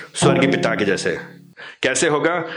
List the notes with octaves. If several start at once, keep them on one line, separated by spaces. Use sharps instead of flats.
C#3 F3